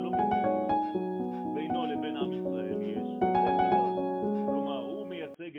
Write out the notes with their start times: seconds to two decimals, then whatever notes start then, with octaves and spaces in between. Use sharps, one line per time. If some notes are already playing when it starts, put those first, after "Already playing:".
Already playing: F#3 B3
0.13 F#5
0.19 G#3 G#5
0.31 F#5
0.44 D#4 C#5
0.69 D#4 G#5
0.94 F#3
1.19 B3
1.45 D#4
1.70 B3 F#5
1.95 D#4
2.21 F#3
2.45 C#4
2.71 G#3
2.96 B3
3.21 F#3 F#5
3.35 G#5
3.47 C#4 G#5
3.59 F#5
3.72 F#3 G#5
3.97 C#4
4.22 G#3
4.48 C#4